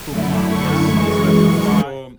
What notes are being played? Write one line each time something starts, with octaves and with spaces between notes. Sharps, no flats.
F#2 D3 A3 E4
C#6
F#2 E3 G#3 C#6
C#6